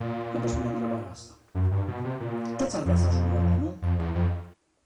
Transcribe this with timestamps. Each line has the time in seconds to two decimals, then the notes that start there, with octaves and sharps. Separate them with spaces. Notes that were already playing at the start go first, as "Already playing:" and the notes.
Already playing: A#2
1.55 F#2
1.71 G2
1.88 B2
2.04 C3
2.20 A#2
2.85 F2
3.82 F2
3.99 E2
4.15 F2